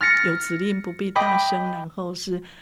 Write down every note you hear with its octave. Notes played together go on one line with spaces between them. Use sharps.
F6 A6 A#6 C#7
D#5 G5 B5 D6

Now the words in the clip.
有指令，不必大声，然后是。